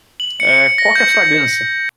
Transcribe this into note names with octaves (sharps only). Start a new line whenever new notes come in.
F#7
C#7
A#6
G6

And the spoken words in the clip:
É, qual que é a fragrância?